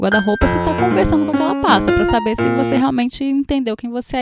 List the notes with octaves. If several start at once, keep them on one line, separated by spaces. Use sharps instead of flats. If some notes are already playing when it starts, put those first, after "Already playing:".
G6
F2
A#2
G#2
C#4
G#2
F4
A#5
A#2